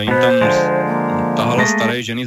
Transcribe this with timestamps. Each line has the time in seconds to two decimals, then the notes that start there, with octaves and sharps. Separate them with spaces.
0.08 B2 B3 C5
0.41 D3 F3 G#3
0.87 A#3
1.58 G#3 A3 D#5